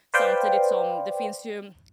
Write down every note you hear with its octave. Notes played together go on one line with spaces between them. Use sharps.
B4 C5 D5 F5 G5